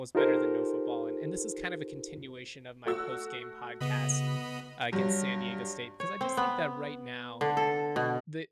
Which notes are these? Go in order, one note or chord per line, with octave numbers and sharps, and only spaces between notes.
D#4 F4 G4 A4 A#4 C5
A3 F#4 E6
C#3 B3 D#5 B5
G2 F#3
C#5
C4
B3
D3
A4
B2